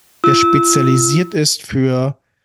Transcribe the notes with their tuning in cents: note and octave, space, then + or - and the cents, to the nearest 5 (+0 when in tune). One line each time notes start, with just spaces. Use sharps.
F4 -45 E6 -25